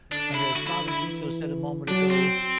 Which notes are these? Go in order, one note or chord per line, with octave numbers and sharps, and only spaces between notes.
D3 D4
E4
D3 F#4
E4
E4
E3
F#3 D4
C4